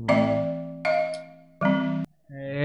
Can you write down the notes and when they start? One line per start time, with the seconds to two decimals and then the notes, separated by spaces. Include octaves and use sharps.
0.08 E3 A3 C4 D5 E5
0.85 D#5 F5
1.61 E3 G3 C4